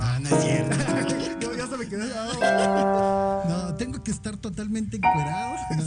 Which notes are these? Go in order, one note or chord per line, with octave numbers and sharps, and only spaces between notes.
A#2 C#3 E3 A#3 D#4
F#3 C#4 E4
G3 C5 E5 F5
F#5 A#5 D7